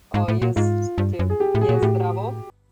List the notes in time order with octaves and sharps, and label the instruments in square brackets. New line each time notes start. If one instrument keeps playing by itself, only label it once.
[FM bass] G#2
A2
A#2
[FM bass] G#2 [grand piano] F4
[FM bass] G2
F#2
[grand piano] G#4
G4
[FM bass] A2
[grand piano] G#4
[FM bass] A#2 [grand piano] F#4
[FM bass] A2 [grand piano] G4